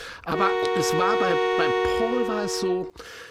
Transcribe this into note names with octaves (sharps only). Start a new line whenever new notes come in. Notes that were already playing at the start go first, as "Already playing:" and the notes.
F#4 A#4